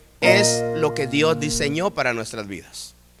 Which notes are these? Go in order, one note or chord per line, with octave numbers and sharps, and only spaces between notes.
A#2 A#3 D#5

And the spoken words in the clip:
es lo que Dios diseñó para nuestras vidas.